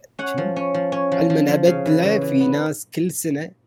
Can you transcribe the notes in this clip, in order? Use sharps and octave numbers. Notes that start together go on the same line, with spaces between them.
C#4 F#5
F3
C#4
F3
C#4
F3
F3
F3
C#3 F5
E3
C#3
E3
B3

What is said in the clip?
شنو؟ علما ابدله في ناس كل سنة